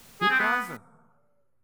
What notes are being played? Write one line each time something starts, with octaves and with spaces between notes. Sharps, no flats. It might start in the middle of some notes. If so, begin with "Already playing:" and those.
G#4
C4
B3